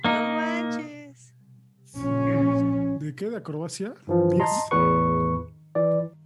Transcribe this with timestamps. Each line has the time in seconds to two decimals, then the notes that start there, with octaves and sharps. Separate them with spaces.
0.04 A#3 D#4
1.95 A#1 C#4
4.07 G2 E3 F3
4.40 D#5 A5 A#5 C6
4.71 A1 E2 A2 G#4 B4 C#6
5.75 E3 D5